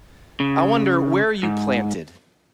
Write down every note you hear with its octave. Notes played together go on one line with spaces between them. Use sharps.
C#3
G#2